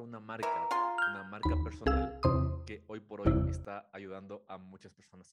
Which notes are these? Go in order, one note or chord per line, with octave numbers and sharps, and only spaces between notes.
E3 E4 A#4 A#5
F4 G#4 C6
F6 G6
D#2 B5
C2 G#4 F5 E6
E2 C3 C6 D#6
G1 E2 C3 E4